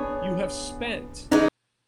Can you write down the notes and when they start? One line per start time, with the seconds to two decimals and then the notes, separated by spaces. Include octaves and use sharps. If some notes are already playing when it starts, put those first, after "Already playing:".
Already playing: B3 D4 G#4 C#5
1.31 E3 G#3 D#4